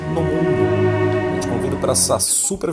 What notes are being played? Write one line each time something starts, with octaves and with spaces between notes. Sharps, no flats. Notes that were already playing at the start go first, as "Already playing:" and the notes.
Already playing: F2 D#3 D#4 F#4
G#2 D#3
F#2 C#3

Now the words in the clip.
no mundo. Eu te convido para essa super